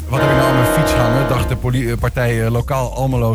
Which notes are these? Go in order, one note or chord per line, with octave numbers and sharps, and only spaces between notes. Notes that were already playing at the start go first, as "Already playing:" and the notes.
E3 F3 A#3 C#4 D#4 D#5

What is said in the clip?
Wat heb ik nou aan mijn fiets hangen, dacht de eh, partij eh, Lokaal Almelo